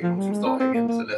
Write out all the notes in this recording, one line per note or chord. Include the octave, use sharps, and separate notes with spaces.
F3
G3
G#3
C4
C4
A#3
A#3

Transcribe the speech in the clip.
at I nogensinde står her igen, så lad